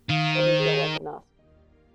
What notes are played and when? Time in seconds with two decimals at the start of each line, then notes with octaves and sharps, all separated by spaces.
0.10 D#3 F5
0.35 C5
0.59 G#4